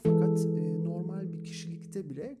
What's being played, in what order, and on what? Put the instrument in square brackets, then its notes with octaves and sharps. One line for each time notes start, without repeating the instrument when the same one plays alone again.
[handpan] E3 G#3 A4